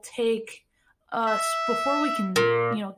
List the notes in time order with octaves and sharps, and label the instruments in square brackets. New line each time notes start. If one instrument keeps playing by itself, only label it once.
[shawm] E5
[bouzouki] A#2